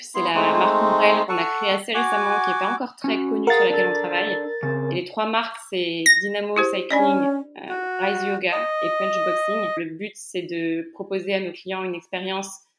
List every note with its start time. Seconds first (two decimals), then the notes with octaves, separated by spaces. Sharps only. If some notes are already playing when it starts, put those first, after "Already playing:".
0.15 B3 E4 C6
0.35 G#3 A3 C4 D#4
1.29 A4 F#5 C#6
1.94 F#4 F#5 G#5 D6
3.04 C#4 F#4
3.47 G#4 A#4 F5 F#5 A6
3.70 D4 A4
4.63 C#3 C4
6.06 A#6
6.56 E4 G4 C5
6.90 C#4 D4 D5 D#5
7.69 F#4
8.52 D#5